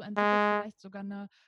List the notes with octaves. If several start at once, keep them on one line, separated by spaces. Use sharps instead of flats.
G#3